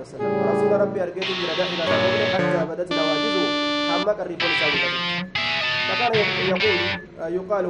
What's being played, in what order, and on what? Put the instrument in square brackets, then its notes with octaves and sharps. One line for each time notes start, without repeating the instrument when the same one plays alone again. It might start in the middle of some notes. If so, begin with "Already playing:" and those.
[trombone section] A2 C#3 G3 [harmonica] G#4
[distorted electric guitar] C3 F#3
[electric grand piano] G2 A#2 [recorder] C#5
[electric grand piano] D3 F3
[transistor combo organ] D4
[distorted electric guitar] E4 G4
F3
G#4 E5
D#5 A5
C#2 F#3
G3 D4